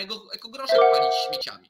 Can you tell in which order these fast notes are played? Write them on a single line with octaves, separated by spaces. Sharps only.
E5 C5 A#4 D6 F#5